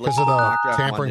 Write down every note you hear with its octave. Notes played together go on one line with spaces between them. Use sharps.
G#5
A#5
D#6
F#6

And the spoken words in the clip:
let's Because of the mock draft tampering